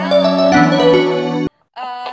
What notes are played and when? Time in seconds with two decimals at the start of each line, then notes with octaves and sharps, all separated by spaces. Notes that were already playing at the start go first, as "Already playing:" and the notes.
Already playing: F#3 C#4
0.11 D5
0.24 E5
0.38 E5
0.52 E3 B3 D4 F#5
0.72 C#5
0.80 B4
0.94 F#4